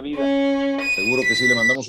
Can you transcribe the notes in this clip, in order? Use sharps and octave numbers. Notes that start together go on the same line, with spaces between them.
C#4
D#7
B6